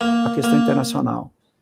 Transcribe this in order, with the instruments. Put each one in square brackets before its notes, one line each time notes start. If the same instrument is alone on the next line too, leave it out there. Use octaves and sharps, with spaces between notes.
[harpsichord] A#3
A#3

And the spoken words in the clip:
a questão internacional